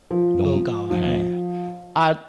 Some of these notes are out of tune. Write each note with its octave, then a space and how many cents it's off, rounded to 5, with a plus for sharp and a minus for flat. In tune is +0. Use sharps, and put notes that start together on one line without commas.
F3 +0
F3 +20